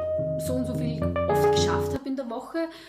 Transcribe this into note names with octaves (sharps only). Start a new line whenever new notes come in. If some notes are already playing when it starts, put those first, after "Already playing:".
Already playing: F2 D#5
C3 D#3
F2
C3 D#3
F2 D5
D5
D3 F3 G#4
G#4
F2